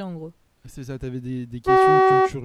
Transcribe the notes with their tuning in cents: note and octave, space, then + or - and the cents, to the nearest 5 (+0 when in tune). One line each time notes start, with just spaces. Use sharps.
F#4 +40